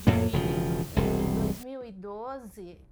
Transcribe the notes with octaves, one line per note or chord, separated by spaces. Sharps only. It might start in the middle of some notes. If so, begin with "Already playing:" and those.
F2 A2 A#3
E1 C#3 F3
E1 C2